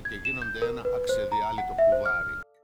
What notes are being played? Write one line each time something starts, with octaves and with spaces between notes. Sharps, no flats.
G#6
E7
G6
A#4
B4
C5
A#5
F#5
E5
C5
F6